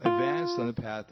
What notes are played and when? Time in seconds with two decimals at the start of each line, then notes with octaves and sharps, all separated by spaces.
0.06 F4